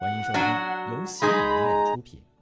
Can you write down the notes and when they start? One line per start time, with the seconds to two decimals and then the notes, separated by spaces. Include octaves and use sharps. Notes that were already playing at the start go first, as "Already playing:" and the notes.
Already playing: F#5
0.34 F#3 D4 F#4
1.21 G#3 D#4 G#4 B5
1.66 A#5